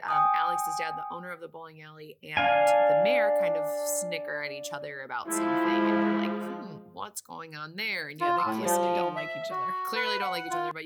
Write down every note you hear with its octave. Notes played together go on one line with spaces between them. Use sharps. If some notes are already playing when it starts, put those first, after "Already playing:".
G5 G#5 D#6
D4 F5 G#5
F3 G#3 E4
F4
A2
F3
E5
F#4
B4
F#5
F4